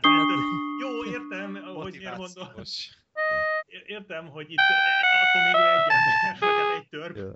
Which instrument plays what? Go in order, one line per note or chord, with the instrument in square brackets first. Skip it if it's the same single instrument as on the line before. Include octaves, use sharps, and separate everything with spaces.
[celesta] D4 C#6 D#6 C7 G7
[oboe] D#5
[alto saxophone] G5
F#5
E5
A5
G#4